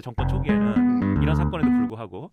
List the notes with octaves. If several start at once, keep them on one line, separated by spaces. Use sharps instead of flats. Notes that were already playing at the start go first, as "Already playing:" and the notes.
F1
G#3
B3
G2
D2
B3